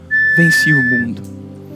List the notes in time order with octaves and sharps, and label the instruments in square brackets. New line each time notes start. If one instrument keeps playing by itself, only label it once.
[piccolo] A6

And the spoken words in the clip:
venci o mundo.